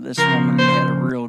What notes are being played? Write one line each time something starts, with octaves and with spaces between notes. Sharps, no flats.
C#3 F3 A#4
C5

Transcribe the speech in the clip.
this woman had a real